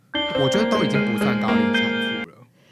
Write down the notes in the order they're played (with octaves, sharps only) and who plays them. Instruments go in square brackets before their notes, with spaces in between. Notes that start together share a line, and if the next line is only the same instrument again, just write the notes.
[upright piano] D4 [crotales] G6 C7 G7
[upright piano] C4
A#3
G#3
[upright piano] G#3 [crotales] F6 C7 D#7 G7
[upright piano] G#3
A#3
[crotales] G6 C7 D#7 G7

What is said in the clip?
我觉得都已经不算高龄产妇了。